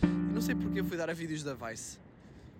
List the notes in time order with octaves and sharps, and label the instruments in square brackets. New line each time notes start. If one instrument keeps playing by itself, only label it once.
[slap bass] D2 F3 G3 D4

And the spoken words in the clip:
E não sei porque fui dar a vídeos da Vice.